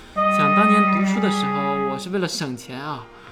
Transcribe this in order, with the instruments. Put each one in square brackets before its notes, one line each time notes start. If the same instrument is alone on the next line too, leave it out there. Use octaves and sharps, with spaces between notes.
[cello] G3 [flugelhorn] D#5
[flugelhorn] G#4